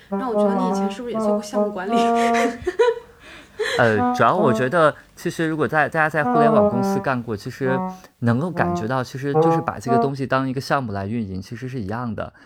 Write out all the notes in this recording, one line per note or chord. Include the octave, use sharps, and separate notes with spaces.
G3
G#3
G3
F#3
G3
A3
G#3
G#3
A#3
B3
G#3
A3
B3
A#3
A3
G#3
G3
F#3
F3
D#3
E3
A#3